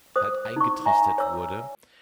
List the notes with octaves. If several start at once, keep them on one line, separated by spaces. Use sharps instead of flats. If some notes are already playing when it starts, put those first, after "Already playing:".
C5 D#6
D#4 C#6
E5 G#5 A#5
C#5 E6